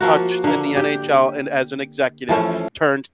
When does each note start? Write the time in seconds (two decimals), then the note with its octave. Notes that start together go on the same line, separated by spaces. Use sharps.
0.01 F3 A#3 F#4
0.44 D3 A#3
0.76 G4
2.29 E3 F3 A3 C#4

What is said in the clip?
touched in the NHL and as an executive turned